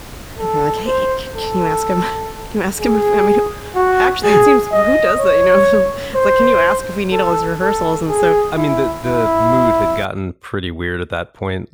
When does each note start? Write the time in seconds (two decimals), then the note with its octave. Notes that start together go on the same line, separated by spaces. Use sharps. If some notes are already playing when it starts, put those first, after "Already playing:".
0.39 A4
0.87 C5
1.36 A4
2.79 G#4
3.75 F#4
4.24 G#4
4.73 D#5
5.20 C#5
6.16 C5
7.12 A4
7.62 A4
8.09 G#4
8.57 E4
9.06 E4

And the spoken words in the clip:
I think we're like, "Hey, can, can you ask him? Can you ask him if we, I mean, actually, it seems who does that? You know, it's like, can you ask if we need all these rehearsals?" And so, I mean, the the mood had gotten pretty weird at that point.